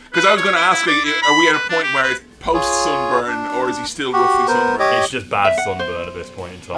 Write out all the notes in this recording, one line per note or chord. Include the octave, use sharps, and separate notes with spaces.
B4
C#5
E4
E4
D5
E4
B5
B4
D4
G4
B4
F4 G#4 C#5
D4
F#4 G4
B3 A#4 C5
G4 C#5 D#5 D6
E5
F#5
C5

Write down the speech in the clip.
Because I was going to ask, like, are we at a point where it's post sunburn, or is he still roughly sunburned? It's just bad sunburn at this point in time.